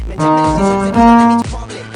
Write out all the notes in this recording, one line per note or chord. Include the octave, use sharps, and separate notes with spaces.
D#3
G3
A#3